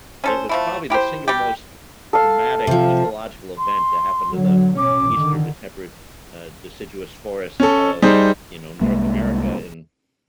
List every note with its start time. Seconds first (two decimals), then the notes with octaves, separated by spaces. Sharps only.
0.24 C#4 A4 C5
0.49 F3 A3 E4
0.90 E4 G4 A#4 C5
1.28 G3 G4
2.13 A4 F5
2.67 C3 F3
3.58 C6
4.32 D3 F#3
4.78 B2 C#4 D6
5.13 D3 D#3
7.60 C#4 A4
8.02 G3 D#4 G#4 C5
8.81 C2 G#3 A#3